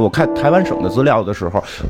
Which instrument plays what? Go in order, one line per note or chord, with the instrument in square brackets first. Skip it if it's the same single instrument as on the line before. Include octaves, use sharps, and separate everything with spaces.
[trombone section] A#2 E3 D4 [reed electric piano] E4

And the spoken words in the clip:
我看台湾省的资料的时候，